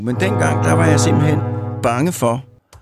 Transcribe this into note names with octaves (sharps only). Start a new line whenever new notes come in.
G#2 B2